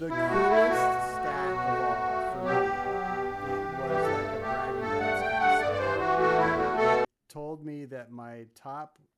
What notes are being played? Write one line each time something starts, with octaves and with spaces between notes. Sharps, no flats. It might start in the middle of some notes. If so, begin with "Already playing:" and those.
B2 E4
A3 F#4
A3 E4
B2 F#4
B2
A3
F#3
B2
A3
B2
A3
F#3
B2 G4
B2
F#3
B2
G2
E3
E3
G2
G4
G2 A4
A3
A3 G4
G2
G2 A4
A3 F#5
A3 G5
G2 F#5
G2 D5
D5
E3 C5
E3 F#4
A3 F#4
E2 E4
A3 F#4
B2 A4